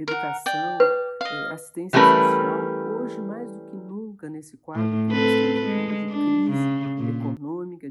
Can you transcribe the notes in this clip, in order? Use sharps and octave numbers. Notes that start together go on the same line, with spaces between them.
A#4 F#5
D5 G5
B4
D#5 F5
E3 G3 A3 C#4 A#4 B4
A2
C4 A4 B4
G#3
D4
C#3
A#2